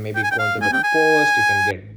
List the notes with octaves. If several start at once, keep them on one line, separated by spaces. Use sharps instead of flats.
G5
G#5
G5
F5
G#5
G5
G#5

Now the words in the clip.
maybe go into mm-hmm. the post, you can get